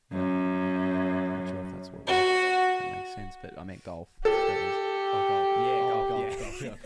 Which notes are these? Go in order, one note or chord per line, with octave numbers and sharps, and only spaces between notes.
F#2
F#4
G4 A4